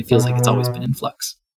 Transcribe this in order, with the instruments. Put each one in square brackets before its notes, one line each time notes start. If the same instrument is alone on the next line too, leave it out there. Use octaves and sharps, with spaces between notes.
[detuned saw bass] B2